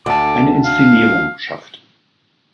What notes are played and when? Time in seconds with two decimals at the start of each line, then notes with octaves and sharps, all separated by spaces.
0.06 D2 A5 D6
0.65 F5